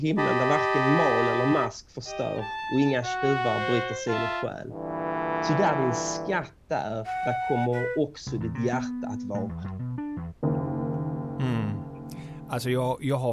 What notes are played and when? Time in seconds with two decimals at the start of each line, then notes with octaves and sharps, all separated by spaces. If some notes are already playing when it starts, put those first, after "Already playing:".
0.17 G4 D#5 A5 B5
2.07 G4 D#5
2.40 A5
3.05 F#4 F#5
3.59 C5
4.09 F4 E5 A5
4.70 G2 A#2 D3 E3
7.06 F#5
7.72 B4
8.26 C2
8.40 E2
8.55 C3
8.73 B3
9.34 A2
9.49 E2
9.64 F#2
9.79 B2
9.98 D4
10.16 E2
10.43 F#1 D#2